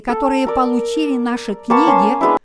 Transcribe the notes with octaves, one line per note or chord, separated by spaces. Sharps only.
A4
A#4 D5
A#3 B3 A5 C#6
C#4 G#5 C6
G#3 B3 D4 E4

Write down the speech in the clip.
которые получили наши книги,